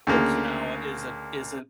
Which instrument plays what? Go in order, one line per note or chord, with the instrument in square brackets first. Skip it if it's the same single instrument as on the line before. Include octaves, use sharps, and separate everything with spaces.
[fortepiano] D2 C#3 A#3